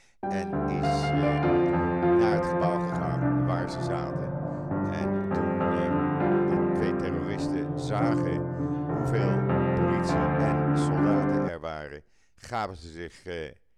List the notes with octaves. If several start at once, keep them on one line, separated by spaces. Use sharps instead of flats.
G3 G5
D2
D2 F5
F5
D3
D5
F2 F4
F2
F3 F4
F3
F3
C2
C2 D4
C3
F3
G1
G1
G2
G3
F2
F2
D3
G3 F4
F2
F2
D3
D3 D4
F1
F3 D4
F2
D3
F1
G3
F2
F3
D2
D2
D3
G3 D4
C4
D4